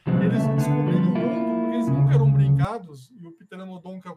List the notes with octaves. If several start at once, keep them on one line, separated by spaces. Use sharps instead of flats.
B1 F3 G3 G#3 B3 C4
D2 C#3 A3 E5
D3 B3
F3 G3
A#3 E4 F4
D2 C#3